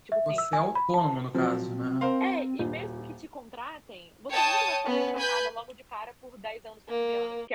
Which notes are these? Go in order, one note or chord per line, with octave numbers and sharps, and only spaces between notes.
E5
E6
G#5
B5
A5
F3 F#3 C4
A#4 C5 F5
D#1
C#5 G5 A5 D#6
B3 C#4
B4 G#5 B5 G6
A#3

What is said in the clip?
tipo assim. Você é autônomo, no caso, né? É, e mesmo que te contratem, você nunca vai ficar contratada logo de cara por 10 anos, 15 anos, que